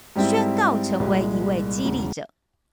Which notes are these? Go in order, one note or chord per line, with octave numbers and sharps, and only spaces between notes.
G#2 G3 C4 E4
C2 A#2 G#3
E1 E2 C#3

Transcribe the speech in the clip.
宣告成为一位激励者。